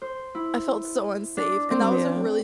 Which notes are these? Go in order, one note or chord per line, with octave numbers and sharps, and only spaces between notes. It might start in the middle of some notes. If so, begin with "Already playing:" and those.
C5
E4
D4
C4